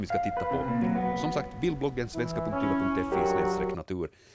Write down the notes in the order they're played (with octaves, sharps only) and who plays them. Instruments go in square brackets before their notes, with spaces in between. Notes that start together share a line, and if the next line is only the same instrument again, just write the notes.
[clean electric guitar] F5
B4
C3
A#2
F#3
B3
[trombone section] E3 [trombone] E4
[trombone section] C#4
[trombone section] G2 F#4 [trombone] F#3 [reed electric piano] G4 A#4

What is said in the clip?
vi ska titta på. Som sagt, bildbloggen svenska.yle.fi natur.